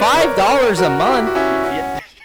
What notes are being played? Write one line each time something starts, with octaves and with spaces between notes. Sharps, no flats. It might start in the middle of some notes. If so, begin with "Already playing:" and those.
Already playing: B4 D5
F#5
A#4 C#5
E5
A#4 C#5
G5
F#4 A#4 F#5
E4 G4
F#4
C#4 E4
C#4 F#5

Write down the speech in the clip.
Five dollars a month. Yeah,